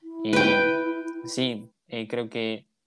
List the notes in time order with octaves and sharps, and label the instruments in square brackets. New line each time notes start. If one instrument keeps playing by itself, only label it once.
[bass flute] E4
[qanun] B4 G5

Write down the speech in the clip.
Eh, sí, eh, creo que